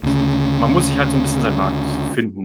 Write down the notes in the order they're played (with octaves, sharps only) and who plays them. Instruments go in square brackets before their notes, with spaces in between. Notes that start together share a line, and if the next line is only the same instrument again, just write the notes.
[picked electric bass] D2 C#3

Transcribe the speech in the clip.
Sind, man muss sich halt so ein bisschen seinen Markt finden.